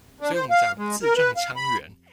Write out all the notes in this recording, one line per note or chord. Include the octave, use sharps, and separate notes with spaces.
D4
C5
F5
G#3
A#4
B4
F5
B5